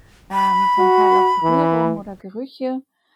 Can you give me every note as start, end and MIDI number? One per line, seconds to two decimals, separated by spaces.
0.32 1.84 83
0.79 1.31 66
1.43 1.94 52